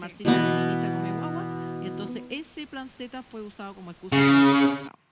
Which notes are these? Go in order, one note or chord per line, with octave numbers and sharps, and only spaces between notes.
B2 E3 B3
C#3